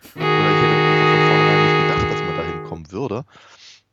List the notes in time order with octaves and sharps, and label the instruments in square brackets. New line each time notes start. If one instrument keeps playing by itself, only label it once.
[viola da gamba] D#3 F#4 G#4